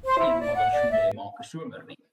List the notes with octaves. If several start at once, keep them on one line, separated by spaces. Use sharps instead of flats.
C5
E4
D5
F#5
D5
E5